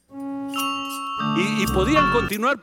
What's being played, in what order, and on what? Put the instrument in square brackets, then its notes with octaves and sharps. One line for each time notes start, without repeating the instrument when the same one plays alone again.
[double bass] C#4
[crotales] C#6 E6 F7
[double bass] D3 A3 [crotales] D6 D#6 G6
[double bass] C2 D3
[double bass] F#1 F#2 [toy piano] C#6 [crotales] F6 A6 E7